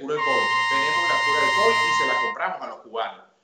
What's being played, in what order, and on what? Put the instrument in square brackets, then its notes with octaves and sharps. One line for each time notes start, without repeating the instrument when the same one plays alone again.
[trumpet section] A#5 C6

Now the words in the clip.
cura el COVID. Tenemos la cura del COVID y se la compramos a los cubanos.